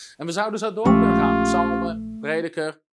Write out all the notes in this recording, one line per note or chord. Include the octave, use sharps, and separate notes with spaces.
A#1 F3 G#3 A3 C#4 F4 G4 C#6